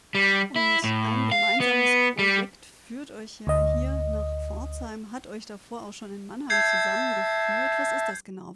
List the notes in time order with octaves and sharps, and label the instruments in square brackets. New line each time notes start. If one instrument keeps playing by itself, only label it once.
[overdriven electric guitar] G3
E4
A2
F5
B3
G3
[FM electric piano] D2 D#5
[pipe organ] E5 A5 [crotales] G6 G#6 C7